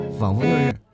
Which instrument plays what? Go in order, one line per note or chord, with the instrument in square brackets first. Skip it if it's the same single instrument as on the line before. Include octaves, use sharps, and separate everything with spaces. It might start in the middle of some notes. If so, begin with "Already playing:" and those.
Already playing: [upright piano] F2 C#3 G#3
[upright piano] F2 C#3 G#3 [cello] B3